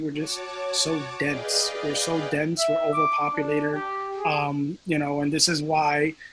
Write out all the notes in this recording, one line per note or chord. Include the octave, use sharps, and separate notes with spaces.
F#4 C#5 A5 D6
G#4 B4 D5 D#5 F5 G5
E5
D6
D4
G4
G#4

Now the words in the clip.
we're just so dense. We're so dense. We're overpopulated. Um, you know, and this is why